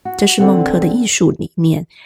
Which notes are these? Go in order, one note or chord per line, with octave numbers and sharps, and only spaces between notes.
F#4
D3 C4 A4 F#5